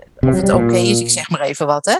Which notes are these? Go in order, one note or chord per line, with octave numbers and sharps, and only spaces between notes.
C3
F#3
G3
A#2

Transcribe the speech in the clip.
of het oké is. Ik zeg maar even wat, hè?